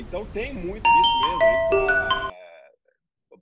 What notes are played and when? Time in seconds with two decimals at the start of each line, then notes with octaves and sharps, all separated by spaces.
0.85 A#5
1.04 G7
1.23 C6
1.41 E5
1.72 G4
1.89 F#6
2.11 C6